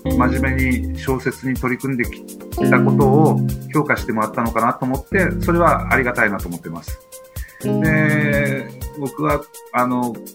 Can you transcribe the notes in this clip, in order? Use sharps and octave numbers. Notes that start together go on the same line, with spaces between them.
D#2 D#3 C4
C3 G#3 F4
G#1 G#2 F3
C3 G#3 D#4 G#4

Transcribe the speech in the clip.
真面目に小説に取り組んできたことを評価してもらったのかなと思って、それはありがたいなと思ってます。で、僕は、あの、